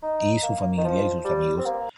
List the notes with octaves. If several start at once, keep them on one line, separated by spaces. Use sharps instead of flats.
D#4
A#3
D#3
F3
G3
C4
A#3